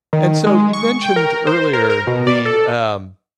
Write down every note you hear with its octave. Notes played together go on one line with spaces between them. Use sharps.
D#3
G#3
C#6
G5
A#4
C5
A#4
A#4
B2
D5
A4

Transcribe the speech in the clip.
And so you mentioned earlier the um,